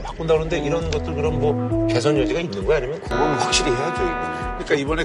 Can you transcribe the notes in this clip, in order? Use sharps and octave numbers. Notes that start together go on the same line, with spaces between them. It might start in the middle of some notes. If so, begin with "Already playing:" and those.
A1
D3
E2 B3
A2
E4
D#4
D2 B3